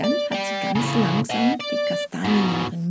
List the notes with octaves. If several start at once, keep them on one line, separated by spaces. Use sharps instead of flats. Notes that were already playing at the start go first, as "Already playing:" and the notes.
D5
D5 G5
A2 C#3
D#5 F#5
D5
G#2 B2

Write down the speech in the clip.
dann hat sie ganz langsam die Kastanie in ihren